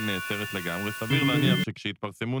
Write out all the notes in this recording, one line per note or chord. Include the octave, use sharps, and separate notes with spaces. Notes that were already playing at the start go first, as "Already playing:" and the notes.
Already playing: C#6 F#6 A6 D7 F7
C#3 A6 C7 E7 G7
C#3
D3
F#3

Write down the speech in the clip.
נעצרת לגמרי. סביר להניח שכשיתפרסמו